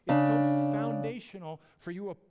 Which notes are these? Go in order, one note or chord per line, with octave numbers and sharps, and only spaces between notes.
C#3 D4